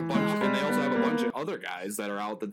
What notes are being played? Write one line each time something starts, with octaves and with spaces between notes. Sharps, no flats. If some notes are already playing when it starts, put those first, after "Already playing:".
Already playing: E3
G#3
G3
B3
A#3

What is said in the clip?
a bunch, and they also have a bunch of other guys that are out that